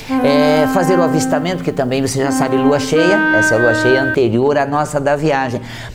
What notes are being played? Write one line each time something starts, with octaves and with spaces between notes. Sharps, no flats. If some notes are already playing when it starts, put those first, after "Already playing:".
C4
B3
C4
D4
C4
C4
D#4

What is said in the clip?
é, fazer o avistamento, que também você já sabe, lua cheia, essa é a lua cheia anterior à nossa da viagem.